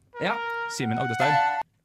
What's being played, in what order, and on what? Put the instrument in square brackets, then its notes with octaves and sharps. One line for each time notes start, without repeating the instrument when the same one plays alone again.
[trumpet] A#4
F#5
[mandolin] D4 A5 B5 [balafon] F5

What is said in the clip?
Ja. Simen Agdestein.